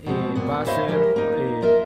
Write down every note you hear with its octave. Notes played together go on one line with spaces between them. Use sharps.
B2 F3 G#3 C4
D#2 A#2 B3
E4 C5 C#5 D#5 F5
F3 G#3 G4 A#4
A#3 D#4
F4 A#4 D#5 E5